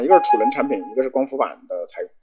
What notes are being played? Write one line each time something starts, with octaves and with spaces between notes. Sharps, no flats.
G#5
G#5